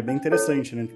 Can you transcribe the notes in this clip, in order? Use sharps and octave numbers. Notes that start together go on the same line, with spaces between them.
C#4
E4 A4 C#5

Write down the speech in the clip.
É bem interessante, né?